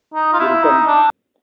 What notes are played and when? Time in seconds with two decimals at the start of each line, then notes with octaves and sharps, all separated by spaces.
0.14 D#4
0.33 F4
0.39 E4
0.63 D#4
0.87 D4